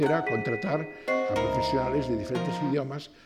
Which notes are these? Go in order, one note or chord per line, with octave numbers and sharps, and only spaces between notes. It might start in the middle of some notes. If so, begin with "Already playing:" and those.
C3 F#5
G#4 B6 D#7
C4 F#4 C5 D#5 C7
C#2 D#4 E4 A#4
F3 F4 A#4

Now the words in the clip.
era contratar a profesionales de diferentes idiomas